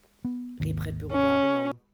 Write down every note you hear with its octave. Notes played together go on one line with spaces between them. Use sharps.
B3
G#1 D#2
C#4